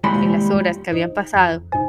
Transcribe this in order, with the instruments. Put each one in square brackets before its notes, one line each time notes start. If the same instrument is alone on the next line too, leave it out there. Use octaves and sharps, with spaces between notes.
[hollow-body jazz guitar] D#2 G3 G#3 E4 B5 C6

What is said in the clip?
En las horas que habían pasado,